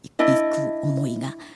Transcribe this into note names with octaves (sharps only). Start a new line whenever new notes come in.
D4 E4 D#5